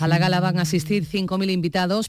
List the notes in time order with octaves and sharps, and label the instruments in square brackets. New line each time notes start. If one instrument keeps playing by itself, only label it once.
[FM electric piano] D#3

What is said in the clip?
A la gala van a asistir 5.000 invitados.